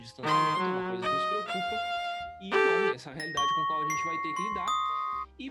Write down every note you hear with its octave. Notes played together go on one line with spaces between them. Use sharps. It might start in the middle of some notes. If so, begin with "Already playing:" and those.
D#3 C6
F#3
D#5
F5
G4 A4
A#6
C#6
C7
C6
D#6